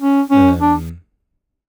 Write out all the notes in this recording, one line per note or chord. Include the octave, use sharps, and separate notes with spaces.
C#4
C#4
D4